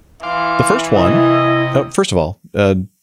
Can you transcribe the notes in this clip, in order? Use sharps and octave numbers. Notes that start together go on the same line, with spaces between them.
E3 F5 C6 D6
C3 E4 D#5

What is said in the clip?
the first one. Uh, first of all, uh,